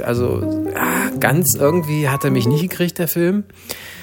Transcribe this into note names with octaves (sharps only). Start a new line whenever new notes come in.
G2
D#4
G4
B3
C4
C#3
G#2
B5
C#6
G3
A4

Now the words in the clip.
Also ganz irgendwie hat er mich nicht gekriegt, der Film.